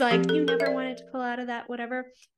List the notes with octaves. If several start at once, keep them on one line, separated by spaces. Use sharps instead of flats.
F3 C4 G4
A4
A#4
E5
D5